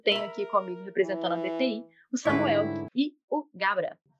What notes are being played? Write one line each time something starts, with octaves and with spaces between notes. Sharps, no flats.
A#4 E5 B5
E3
G#2 D3 G3 E4 B4 C#5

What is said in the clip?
tenho aqui comigo, representando a DTI, o Samuel e o Gabra.